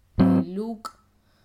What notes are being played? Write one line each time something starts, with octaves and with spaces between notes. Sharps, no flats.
G#2 F#3 C4